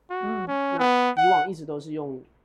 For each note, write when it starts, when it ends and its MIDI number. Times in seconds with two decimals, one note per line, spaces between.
0.10 0.44 66
0.48 0.78 61
0.79 1.10 59
1.17 1.44 78